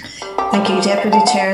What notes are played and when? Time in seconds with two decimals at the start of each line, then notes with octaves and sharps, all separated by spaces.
0.22 G3
0.38 G4
0.54 G3
0.66 F3
0.98 F5
1.13 A5
1.27 F#5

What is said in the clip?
Thank you, Deputy Chair.